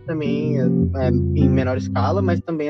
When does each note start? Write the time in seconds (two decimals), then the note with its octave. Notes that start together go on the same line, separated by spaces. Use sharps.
0.07 C3
0.25 F3 A#3 C#4 G4
0.44 C3
0.63 F3 A#3 C#4 G4
0.82 F2
1.02 C#3 G3 C4 F4
1.20 F2
1.39 C#3 G3 C4 F4
1.58 G2
1.77 G3 C4
1.96 G2
2.15 G3 C4